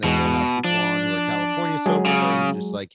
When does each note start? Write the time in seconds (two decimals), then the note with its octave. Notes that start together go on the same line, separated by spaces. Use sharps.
0.04 E2 B2 G#3
0.64 F3 D4
1.86 F#3 G#3 G#4
2.06 C#3